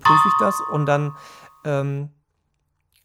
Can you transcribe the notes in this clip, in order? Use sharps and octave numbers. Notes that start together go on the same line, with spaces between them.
A#5 C6 C#6 D#6 A6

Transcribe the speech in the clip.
prüfe ich das und dann ähm,